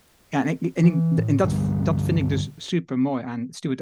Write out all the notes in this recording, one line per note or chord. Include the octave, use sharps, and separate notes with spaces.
E3
A2
G2 A#2 D3 G3